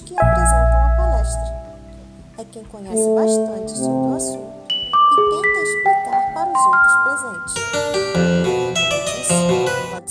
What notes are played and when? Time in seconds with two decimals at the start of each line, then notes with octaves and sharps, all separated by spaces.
0.18 A#1 E5 G#5
2.92 A3
3.77 C3
4.70 F#7
4.93 D6
5.18 G#4
5.44 B6
5.86 G5
6.13 G5
6.55 C6
6.73 F6
7.56 A#4
7.74 D4
7.94 G4
8.15 F2
8.44 B2
8.76 E5
8.91 D5
9.07 D#5
9.30 F3
9.49 B2
9.67 B4